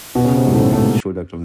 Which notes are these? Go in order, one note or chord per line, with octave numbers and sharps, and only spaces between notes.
B2 B3
C#3 C#4
C3 C4
G#2 G#3
A2 A3
A2 A3
A#3